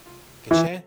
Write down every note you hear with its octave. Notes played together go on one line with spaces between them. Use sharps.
E3